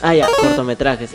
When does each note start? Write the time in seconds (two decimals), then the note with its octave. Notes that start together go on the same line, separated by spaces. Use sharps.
0.23 D#5
0.28 A#4
0.33 C#5
0.38 A4
0.44 D4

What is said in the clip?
Ah, ya, cortometrajes.